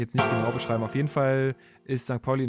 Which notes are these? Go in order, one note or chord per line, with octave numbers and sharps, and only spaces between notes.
F3 A3 A#3 G4 A#4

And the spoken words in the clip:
jetzt nicht genau beschreiben, auf jeden Fall ist St. Pauli in